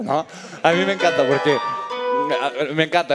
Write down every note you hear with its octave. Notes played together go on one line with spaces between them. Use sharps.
C#4 C5 C6 C#6
A4 B4 D#5 E5
D5 E5 G5 G#5
A#5 D6
B3 B4
F#4